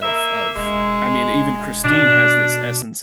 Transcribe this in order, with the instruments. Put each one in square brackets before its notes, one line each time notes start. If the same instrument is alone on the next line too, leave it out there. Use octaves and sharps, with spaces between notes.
[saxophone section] A#3 E5
[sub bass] E1 [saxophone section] G#3
[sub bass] B2 [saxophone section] D4